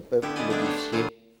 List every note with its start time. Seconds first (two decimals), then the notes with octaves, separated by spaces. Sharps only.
0.22 D3 B3 E4 G4
0.36 D3 F3 G#4 D5 D#5 G#5
0.50 A3 B3 D4 G#4
0.62 D4 G4 C5 C#5
0.73 D4
0.92 D3 E3 F#3 F4 C5 G#5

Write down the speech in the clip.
peuvent modifier